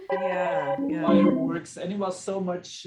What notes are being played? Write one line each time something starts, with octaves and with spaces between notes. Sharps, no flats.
C#5 G5 B5
C#4
D#4
G3 G#3 D4 F4 C5 C6
C4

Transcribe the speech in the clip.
yeah, yeah. Fireworks, and it was so much.